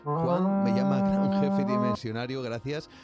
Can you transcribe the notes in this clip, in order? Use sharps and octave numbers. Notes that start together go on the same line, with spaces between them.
D3
E3
F3
F#3
G3
G#3